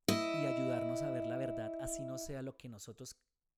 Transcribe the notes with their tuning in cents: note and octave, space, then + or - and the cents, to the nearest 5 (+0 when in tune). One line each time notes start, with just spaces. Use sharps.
E4 +0 D#5 +0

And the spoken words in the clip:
y ayudarnos a ver la verdad, así no sea lo que nosotros